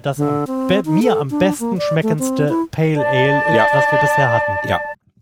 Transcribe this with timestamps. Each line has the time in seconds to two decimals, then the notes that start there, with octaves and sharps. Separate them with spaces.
0.17 D3
0.47 C4
0.85 D#4
1.03 A4
1.30 D4
1.60 A#3
1.78 D5
2.03 A3
2.19 C4
2.49 E4
2.97 D5 A5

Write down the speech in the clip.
das am mir am besten schmeckendste Pale Ale ist, ja. was wir bisher hatten. Ja.